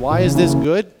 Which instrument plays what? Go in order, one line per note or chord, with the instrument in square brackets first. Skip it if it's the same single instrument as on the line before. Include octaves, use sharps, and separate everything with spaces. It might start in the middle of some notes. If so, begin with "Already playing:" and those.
[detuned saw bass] A#2 [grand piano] E3
[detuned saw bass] C#3
[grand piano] A#3 C#4 E4
[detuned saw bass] C#3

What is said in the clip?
Why is this good?